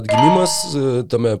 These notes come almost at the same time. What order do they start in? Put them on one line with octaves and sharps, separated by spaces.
D#5 A5 A#5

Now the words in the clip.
atgimimas a, tame